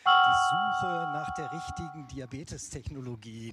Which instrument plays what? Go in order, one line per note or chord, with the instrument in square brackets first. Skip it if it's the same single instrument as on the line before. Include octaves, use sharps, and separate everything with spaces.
[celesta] F#5 G5 C#6 E6 F6 F#7